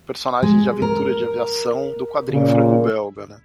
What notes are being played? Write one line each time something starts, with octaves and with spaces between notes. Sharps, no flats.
G#3
A#4
A#2 C#3